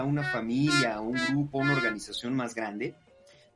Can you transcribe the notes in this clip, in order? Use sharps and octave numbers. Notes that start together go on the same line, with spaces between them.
F#4
F4
E4
F4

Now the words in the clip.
a una familia, a un grupo, a una organización más grande,